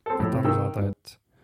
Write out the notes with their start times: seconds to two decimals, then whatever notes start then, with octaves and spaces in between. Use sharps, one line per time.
0.06 C4 A4
0.20 F2 A2
0.33 C3
0.45 D#3 G5 E6
0.79 G2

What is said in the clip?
et aru saada, et